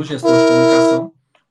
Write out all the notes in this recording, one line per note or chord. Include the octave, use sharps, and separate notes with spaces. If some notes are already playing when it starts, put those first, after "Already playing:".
E4 A#4